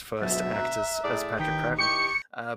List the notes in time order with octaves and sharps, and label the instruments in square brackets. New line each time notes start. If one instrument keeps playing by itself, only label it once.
[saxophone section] D2 G#2 B2 [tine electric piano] F#3 A6 [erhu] E5
[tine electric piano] A#5 F#6
[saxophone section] A2 G#4 D5
[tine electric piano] G#1 D#3 B6 [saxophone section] D#2 E3 D#4 [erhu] G5
[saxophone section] E3 D#4 G4 [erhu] C#6 [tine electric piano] D6 G6 [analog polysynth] C#7